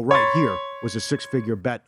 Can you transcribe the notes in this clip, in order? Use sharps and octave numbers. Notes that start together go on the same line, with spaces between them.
C#5 B5 C6 A6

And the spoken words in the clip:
right here was a six figure bet